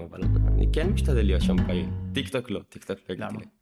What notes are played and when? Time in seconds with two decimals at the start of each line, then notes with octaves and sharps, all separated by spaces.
0.22 G#1
0.83 C2
1.41 F#3
1.58 F#2